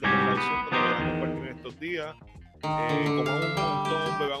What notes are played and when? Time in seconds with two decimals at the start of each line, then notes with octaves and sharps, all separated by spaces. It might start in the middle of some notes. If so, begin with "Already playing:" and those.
0.04 C2 G#2 G3 F#4 G4 G#5
0.37 B3
0.71 F3 B3 D#4 G4 C5
0.98 E2 D#3
2.63 D#3
2.89 D3
3.06 D3
3.26 F5
3.42 E5
3.57 G3
3.85 G4
4.06 G4